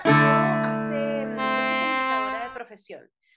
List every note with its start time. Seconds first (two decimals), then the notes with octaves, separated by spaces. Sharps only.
0.05 D3 A3 E4
1.38 C4